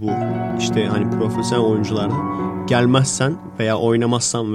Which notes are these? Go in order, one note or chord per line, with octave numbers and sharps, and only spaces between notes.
A#2 F#5
E5
F#3
F#5
A#2
F#3
A#2
F#3
A#2 A#5
F#3
G2
D3 F#3
B5
G2 C#6
F#3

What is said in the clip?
bu işte hani profesyonel oyuncularda gelmezsen veya oynamazsan